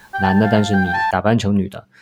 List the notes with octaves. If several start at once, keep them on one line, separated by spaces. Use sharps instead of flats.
G5
A5
F5
G5
G5
A5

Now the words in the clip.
男的，但是你打扮成女的。